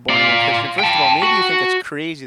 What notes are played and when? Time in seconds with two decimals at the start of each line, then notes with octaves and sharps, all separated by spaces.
0.10 F4 D5
0.79 G5 A5
1.23 F#4